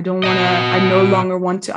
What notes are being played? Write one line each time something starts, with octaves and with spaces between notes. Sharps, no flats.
F#4 D#5